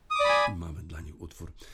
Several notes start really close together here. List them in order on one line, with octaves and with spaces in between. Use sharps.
D#6 D6 D5 B5 G#5